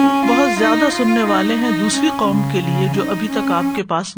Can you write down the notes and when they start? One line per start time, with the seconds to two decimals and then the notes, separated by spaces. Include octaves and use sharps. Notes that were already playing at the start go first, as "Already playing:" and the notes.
Already playing: C#4
0.26 F4
0.60 D#4
0.93 F4
1.26 D#4
1.61 D#4
1.94 C#4
2.28 C#3
2.62 C#3
2.96 D#4
3.30 C#4